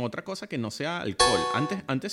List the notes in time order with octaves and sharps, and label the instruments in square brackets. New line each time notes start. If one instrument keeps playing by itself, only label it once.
[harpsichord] F#4 B4 G#5 A5 C#6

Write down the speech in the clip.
otra cosa que no sea alcohol. Antes, antes